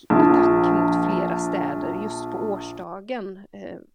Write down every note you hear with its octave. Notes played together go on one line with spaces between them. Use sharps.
A#1 F3